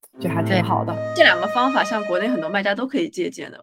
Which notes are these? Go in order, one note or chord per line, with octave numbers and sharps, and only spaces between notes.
A2 C3
D#5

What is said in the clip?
就还挺好的。这两个方法，像国内很多卖家都可以借鉴的。